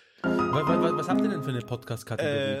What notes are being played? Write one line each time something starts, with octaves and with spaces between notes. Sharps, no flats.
F2 F3 G#3 F6
D#6
C6
F2 F3 G#3 D#6
C3 G#3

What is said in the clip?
Was, was, was habt ihr denn für eine Podcast-Kategorie?